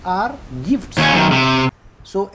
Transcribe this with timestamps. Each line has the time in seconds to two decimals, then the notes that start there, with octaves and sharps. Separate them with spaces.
0.98 D#2 C#4
1.13 F#2 D#3
1.32 C3